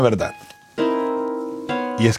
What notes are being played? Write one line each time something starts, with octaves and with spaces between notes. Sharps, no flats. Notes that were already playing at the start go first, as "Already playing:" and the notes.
G#5
C4 D#4 E4 A#4
B3 C5 C#5 F5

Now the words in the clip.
verdad. Y es